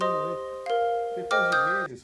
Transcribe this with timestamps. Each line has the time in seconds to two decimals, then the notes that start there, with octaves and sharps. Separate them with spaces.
0.01 G4 C5 D#5 C6 D#6
0.66 A#4 F5
1.31 C5 D#5 G5 D6 F6
1.52 D#6 G6